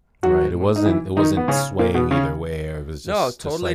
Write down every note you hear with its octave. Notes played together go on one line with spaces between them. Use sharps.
F#3 F#4
D#4
E3 E4
D#3 D#4
B3
C#3 C#4
A#2 A#3
B2 B3
C#3 C#4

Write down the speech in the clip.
Right. then It wasn't it wasn't swaying either way or it was just No, just totally